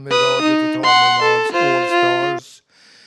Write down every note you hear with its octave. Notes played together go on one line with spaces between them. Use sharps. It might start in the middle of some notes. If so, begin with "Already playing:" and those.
B4 D#6
D#4
F#5 C6
A4
F4 C5
F4